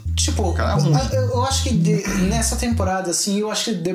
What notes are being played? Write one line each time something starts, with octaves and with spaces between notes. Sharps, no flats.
E2
D3
C2
G#2
G2
E2
E3
F#1
C2
F2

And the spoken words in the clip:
Tipo, Cara, é eu, eu acho que de- nessa temporada, assim, eu acho que The